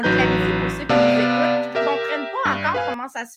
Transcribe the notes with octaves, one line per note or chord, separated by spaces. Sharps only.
A1 F#3 D#4 B4 A#5 G6
C3 B3 B4 D5 F5 A5
G4 A#4 E5
G2
B4 F5 G#5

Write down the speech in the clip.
le clarifie pour ceux qui nous écoutent, puis qui comprennent pas encore comment ça se